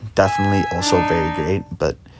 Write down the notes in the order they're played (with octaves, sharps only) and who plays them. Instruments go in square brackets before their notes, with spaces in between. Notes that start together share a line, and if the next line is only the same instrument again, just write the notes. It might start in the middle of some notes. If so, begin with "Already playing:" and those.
[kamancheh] E5 G#5
D4 D#4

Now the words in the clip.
definitely also very great, but